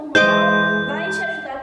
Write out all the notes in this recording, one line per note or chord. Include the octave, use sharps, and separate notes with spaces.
E3 G#3 C5 D#5 D6 G6